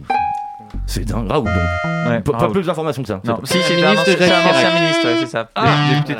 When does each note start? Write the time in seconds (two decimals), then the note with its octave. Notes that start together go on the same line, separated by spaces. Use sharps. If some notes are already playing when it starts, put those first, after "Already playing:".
0.10 G5 G#5
0.74 F#1
1.46 F2 D#5 F5
1.84 E3
3.52 C5
4.28 E4
5.67 D3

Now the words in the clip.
ça. C'est dingue. Raoul donc. Ouais, pas, pas Raoult. plus d'informations que ça. Non, si, c'est un, ancien- c'est Jacques un ancien Chirac. ministre, ouais, c'est ça. Ah, Dé- député voilà.